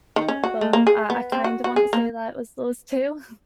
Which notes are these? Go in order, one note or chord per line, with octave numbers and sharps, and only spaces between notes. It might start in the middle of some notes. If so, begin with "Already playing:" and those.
D#3
C#4
F#4
A3
A#3
G#4
B3
C4
F#4
F#4
G#4
A#3